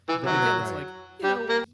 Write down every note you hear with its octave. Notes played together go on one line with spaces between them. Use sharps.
E3
F#3
G3
A#3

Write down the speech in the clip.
Right, And again, right, it's like you know